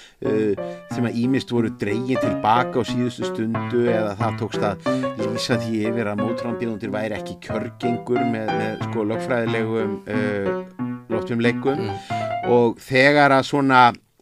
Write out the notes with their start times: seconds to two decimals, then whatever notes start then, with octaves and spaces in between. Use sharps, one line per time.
0.25 C3 C#5
0.57 F3 D5
0.91 A#2
1.24 G3
1.56 B2
1.90 G3
2.15 D5
2.22 C#3 D#5
2.56 F3
2.88 B2
3.22 F#3
3.55 A2
3.87 F3
4.20 A2
4.54 E3 G3
4.86 C3 D5
5.03 C#5
5.19 E3 G3 C5
5.35 C#5
5.52 A#2 D5
5.85 G3 D5
6.18 B2 C#5
6.28 C5
6.38 C#5
6.51 F#3
6.84 C3
7.16 F3
7.49 A2 D#5
7.82 E3 G3 F5
8.16 C#3 F5
8.48 E3 G3 G5
8.81 A2
9.14 F3
9.47 A#2
9.79 G3
10.13 B2
10.46 F#3
10.79 B2
11.12 F#3
11.45 B2
11.67 G5
11.77 G3
11.89 G5
12.10 A2 F5
12.21 E5
12.31 F5
12.43 F#3 F#5